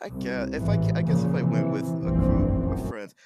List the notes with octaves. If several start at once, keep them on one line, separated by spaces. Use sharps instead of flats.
C2
A1 G#2 E3
A#2 C#3 F3
C3 E3
F1 A#1 G2 E3 C4
F#2